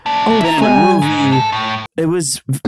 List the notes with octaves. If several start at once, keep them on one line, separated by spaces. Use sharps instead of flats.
A#3 A5
E5 A#5
G#5
G#2
A4
A2